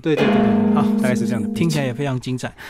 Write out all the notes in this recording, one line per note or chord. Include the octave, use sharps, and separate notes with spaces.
G#3 A#3 G#4 B4